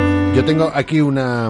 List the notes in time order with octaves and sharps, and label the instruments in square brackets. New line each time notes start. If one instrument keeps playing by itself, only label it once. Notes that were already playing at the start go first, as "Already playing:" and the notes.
Already playing: [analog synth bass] F#2 [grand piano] B3 D4